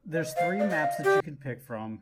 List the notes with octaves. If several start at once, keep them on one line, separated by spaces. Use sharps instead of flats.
D#5
C5 F5
D5
D#5
F5
G4 D5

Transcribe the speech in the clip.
There's three maps that you can pick from.